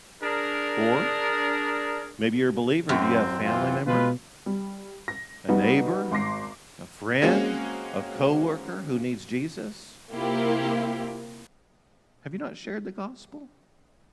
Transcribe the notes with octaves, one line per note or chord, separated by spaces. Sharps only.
D4 G#4 A#4
A1 F#2 C4
E3 C4 F4
B2 G#3 F4 B4
G3
A#6
G3 B3 D#4 F#4
G#1 C6 D6 A#6 C7
G#3 A#3 C4 C#4 F#4 G#4
C3 A#3 E4 F4 G4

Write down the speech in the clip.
Or maybe you're a believer. Do you have a family member, a neighbor, a friend, a coworker who needs Jesus? Have you not shared the gospel?